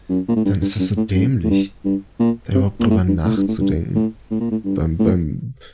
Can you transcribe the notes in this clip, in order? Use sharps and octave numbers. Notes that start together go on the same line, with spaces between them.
F#2
A#2
A2
G2
G2
F#2
A2
F#2
A2
G2
G2
A#2
C3
A#2
A2
G2
A2
G2
A2
G2
A2
A2
A#2
A2
G2
A2